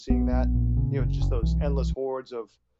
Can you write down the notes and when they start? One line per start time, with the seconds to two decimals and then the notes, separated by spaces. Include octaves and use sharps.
0.10 A#1 B3
0.32 A#1
0.55 A#2
0.77 C#3
0.99 F#1
1.21 F#1
1.42 B1 E3
1.65 B1